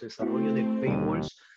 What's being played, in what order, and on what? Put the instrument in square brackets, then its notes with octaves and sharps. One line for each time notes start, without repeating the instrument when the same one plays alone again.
[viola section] A3 C4 [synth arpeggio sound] B3 E4 F#4
[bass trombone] D#2 [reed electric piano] B2 D#3 G3 [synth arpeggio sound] D3 D#7